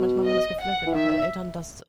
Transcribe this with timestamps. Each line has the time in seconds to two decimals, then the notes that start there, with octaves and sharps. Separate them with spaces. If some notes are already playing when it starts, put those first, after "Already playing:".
Already playing: B2
0.26 D#5
0.60 F#5
0.86 E3
0.94 D#3 E5